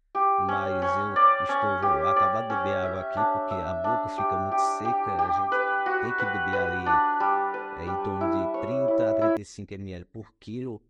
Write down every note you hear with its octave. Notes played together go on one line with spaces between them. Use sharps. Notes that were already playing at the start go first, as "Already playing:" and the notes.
G4
C#4
C#4
D5
C#4
G4
D5
C#4
E5
D4
E5
D4
G4
G4
G4
G4
B4
F#4
B4
B4
D4
G3
B4
G3
E4
C#5
E4
E4